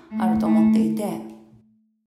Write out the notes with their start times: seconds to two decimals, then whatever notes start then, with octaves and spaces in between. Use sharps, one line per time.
0.11 A3
0.45 A3